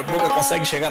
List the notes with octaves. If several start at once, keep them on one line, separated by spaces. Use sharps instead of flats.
F3
G#3
C#4